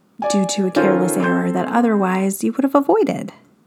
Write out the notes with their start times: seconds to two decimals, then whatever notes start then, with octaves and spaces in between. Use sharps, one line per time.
0.22 D5 G#5
0.76 D#3 C#4 F4 A4 A#4 C5
1.20 C4 A4 C6 G6